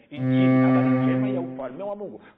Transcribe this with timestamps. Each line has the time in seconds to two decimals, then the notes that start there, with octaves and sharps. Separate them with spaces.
0.20 C3